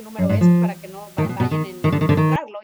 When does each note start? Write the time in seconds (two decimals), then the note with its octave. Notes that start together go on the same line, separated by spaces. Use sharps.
0.18 F#2
0.29 G#2
0.41 F3
1.18 D#3
1.25 A#2
1.29 B2
1.40 B2
1.51 D#3
1.84 D#3
1.92 D3
2.01 D#3
2.09 D3
2.17 D#3